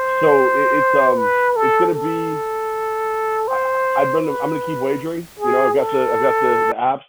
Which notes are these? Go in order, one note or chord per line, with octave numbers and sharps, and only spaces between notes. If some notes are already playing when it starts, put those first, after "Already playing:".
Already playing: C5
B4
A4
A4
C5
B4
G#4
A4